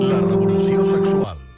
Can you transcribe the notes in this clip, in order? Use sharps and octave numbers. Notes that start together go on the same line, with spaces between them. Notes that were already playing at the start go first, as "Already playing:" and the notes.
Already playing: F3 G3 F4 G4
F3 F4
G3 G4
G4
G4
G4
G3 G4